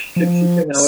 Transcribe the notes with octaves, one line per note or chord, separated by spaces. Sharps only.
F3